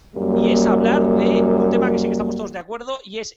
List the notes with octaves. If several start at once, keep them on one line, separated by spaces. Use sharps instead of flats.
F#2 G3 A#3